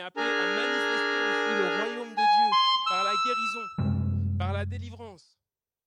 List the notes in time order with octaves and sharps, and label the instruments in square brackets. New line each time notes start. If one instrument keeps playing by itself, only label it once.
[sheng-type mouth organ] D4 G#4 A#4 G#5 A#5
[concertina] G#5
C6
E6
[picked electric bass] F#2 C3 G3 G#3